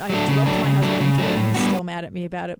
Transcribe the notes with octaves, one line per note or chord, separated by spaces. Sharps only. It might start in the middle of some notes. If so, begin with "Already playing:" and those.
F#3 A3 D4
C#3
F#3 A3 D4
C#3
F#3 A3 D4
C#3
F#3 A3 D4
A2
G3 B3 D4 F#4